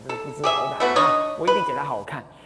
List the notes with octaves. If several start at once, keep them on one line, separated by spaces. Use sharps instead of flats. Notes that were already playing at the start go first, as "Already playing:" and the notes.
A4
G4 G#4 E5
A3 B3 F#4
D4 C#5 D#5
B4